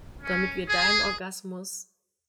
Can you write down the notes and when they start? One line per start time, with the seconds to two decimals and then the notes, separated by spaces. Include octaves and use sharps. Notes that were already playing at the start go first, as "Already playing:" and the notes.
0.22 C#4
0.69 G#4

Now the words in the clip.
damit wir deinen Orgasmus